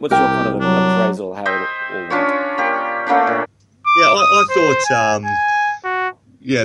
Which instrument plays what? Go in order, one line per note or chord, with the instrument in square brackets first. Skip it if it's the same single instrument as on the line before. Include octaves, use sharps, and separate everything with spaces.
[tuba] C2 [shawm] G4 [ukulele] A#4 G5
[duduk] F#3 [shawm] D4
[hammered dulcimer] C5 D#5 E5 G5
C#4 D4 F4 C#5
A#3 G4
A3 A#3 C#4 D4
A#2
[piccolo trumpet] D6
D#6
C5
G#5
G#5
F#4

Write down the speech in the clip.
what's your kind of appraisal of how it all went? Yeah, I, I thought. Um, yeah,